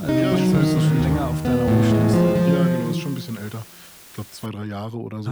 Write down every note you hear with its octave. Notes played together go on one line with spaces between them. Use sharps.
D#4
F#3
D#3
D#3
D#2
D#2
B3
A2
G#3
F3
F3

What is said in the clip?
Also ja, meinst du, ist das schon älter. länger auf deiner Wishlist irgendwie? Ja, genau, ist schon ein bisschen älter. Ich glaube zwei, drei Jahre oder so.